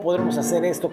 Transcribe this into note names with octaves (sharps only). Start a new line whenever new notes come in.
D3 F3 A#3 B3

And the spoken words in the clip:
podremos hacer esto